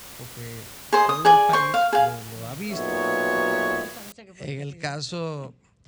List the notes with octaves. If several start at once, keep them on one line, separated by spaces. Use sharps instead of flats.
G#4 C5 D#5 D#6
D#6
G#4 D5 G#5
C5 C#6
F5
G#4 F5
B1 A#2 B3 F#4 C#5 E5